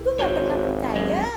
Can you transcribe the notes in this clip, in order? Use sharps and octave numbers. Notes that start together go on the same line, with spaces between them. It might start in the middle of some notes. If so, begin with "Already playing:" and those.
G#1 F#4 C5 C#5
F#2 G#3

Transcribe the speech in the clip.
gue nggak pernah percaya.